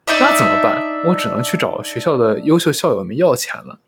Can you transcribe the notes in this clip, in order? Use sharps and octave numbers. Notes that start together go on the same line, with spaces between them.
D4 D#4 D5 E5